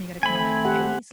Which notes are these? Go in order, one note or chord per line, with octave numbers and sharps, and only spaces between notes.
D#3 A3 C4 G#5 B5
G4 F#5